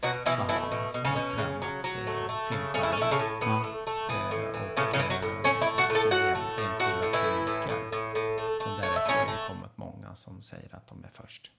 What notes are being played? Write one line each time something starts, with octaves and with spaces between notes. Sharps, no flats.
B2 F#3 F#4
B2 E3 E4
E3 A3 E4
B2
B2
C#3 C#4
B2
C#3
F#3
F#3
A3
A3
C#3
A3 C#4
E4
C#4
A3 E4
C#3 C#4
A2
A2 B3
A3
A3
E3 B3
A2
E3
A2 C#3 C#4
C#3 C#4
E3
F#3 F#4
A2
A3 C#4 C#5
E4 E5
A3
F#4 F#5
A2
A4 A5
A2 F#4 F#5
A3
A2
A3 F#4 F#5
A2
E3 E4
A2
A2
A2
A2
A2
A3
A3
A3 C#5
E5
A2 C#4 C#5
A3